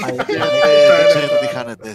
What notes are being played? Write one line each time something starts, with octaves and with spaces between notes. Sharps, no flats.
D5